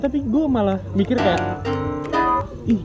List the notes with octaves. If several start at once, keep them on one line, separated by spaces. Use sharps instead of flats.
F3 F#3 A#3 C#4 D4 E4
D3 C4 A#4
B3 D4 E4 G#4 D5 D#5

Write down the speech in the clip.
tapi gue malah mikir kayak ih